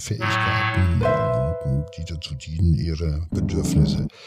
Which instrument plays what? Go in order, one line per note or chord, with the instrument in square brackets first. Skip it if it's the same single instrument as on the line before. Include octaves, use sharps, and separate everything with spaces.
[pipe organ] A2 F#3
[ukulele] B4 C5 E5
[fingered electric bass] G2 B2
G2
F2 D3
D#3 G3 G#3
F#1 B1 A2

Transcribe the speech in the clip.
Fähigkeiten, die dazu dienen, ihre Bedürfnisse